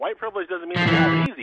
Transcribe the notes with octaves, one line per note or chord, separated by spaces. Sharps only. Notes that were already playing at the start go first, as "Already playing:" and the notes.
F3
E3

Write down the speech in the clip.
White privilege doesn't mean that you have it easy.